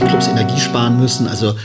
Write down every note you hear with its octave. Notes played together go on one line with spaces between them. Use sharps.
C3 F#3 A#3 F#4